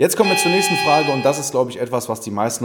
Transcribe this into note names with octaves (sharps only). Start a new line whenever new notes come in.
G4 G#5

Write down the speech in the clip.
Jetzt kommen wir zur nächsten Frage und das ist, glaube ich, etwas, was die meisten